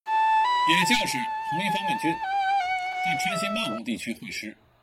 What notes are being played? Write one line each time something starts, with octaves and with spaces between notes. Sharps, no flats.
A5
B5
A5
A5
G5
F#5
F#5
E5